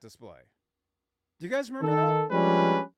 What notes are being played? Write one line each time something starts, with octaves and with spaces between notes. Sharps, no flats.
D#3 A4
F3 G3 G#3 C#4 D4 B4